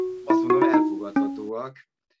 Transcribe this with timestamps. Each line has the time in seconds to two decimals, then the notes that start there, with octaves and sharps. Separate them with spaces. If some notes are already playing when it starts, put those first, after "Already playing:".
Already playing: F#4
0.30 E4
0.50 F#4
0.62 E4
0.74 D#4
1.16 C#4